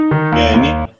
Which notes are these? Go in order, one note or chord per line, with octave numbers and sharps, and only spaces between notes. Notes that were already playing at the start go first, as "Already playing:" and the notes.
Already playing: D#4
D#3
D#2
D#2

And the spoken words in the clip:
Yani